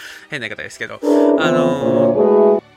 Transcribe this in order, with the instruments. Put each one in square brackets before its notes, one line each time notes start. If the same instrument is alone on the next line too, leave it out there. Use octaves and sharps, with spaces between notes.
[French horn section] C#4 D4 E4 G#4 A#4 B4
F2 E3 B3 C4
D2 A#2 A#3 C5 C#5
G#3 A3 E4 F#4 G#4 B4